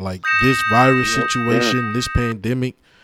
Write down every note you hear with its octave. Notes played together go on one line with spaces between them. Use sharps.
D#6 G6 A#6 C#7 E7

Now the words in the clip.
Like this virus situation, this pandemic,